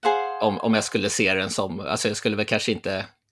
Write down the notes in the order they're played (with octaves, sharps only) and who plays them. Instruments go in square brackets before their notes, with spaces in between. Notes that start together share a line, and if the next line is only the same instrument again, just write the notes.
[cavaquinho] G#4 C5 F5 F#5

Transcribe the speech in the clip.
om, om jag skulle se den som, alltså jag skulle väl kanske inte